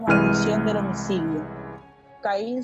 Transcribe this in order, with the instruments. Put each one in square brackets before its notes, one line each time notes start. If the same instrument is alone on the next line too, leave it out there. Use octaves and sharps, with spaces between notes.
[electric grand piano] C2 E3 G#3 F6 D#7